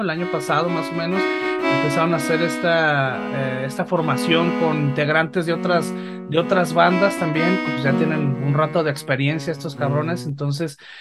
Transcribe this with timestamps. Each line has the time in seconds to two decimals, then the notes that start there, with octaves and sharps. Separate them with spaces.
0.16 D#4 F#4
0.64 C#4 E4
1.13 D#4 F#4
1.61 C#4 E4
2.08 B3 D#4
3.04 G#3 B3
4.00 G#3 B3
5.44 F#3 A#3
6.39 G#3 B3
6.87 C#4 E4
7.35 B3 D#4
7.83 F#3 A#3
8.31 D#3
9.27 C#3
9.75 B2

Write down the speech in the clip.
el año pasado más o menos, empezaron a hacer esta, eh, esta formación con integrantes de otras, de otras bandas también, pues ya tienen un rato de experiencia estos cabrones, entonces